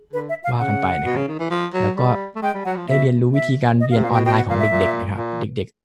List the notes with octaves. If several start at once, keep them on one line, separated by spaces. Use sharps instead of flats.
D3 B4
E5
F5
C#3 F#5
B2
C#3
D#3
E3
F3
F#3
G3
A3
G#3 G5
G3
F#3 F#5
F3
B2 E5
B2
E5
D#5
F5
C3
A#2 F5
B2 G5
B2 G5
F#5
A#2 F5
E5
A#2
A#2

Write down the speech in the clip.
ว่ากันไปนะครับแล้วก็ได้เรียนรู้วิธีการเรียนออนไลน์ของเด็ก ๆ นะครับ เด็ก